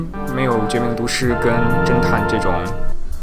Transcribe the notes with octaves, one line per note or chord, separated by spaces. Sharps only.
D3 G3
F1 D#3 F4 A4 A#4 D#5